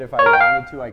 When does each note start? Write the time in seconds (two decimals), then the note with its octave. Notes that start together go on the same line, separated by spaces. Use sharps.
0.19 C#5
0.26 A#4
0.33 G5
0.41 F5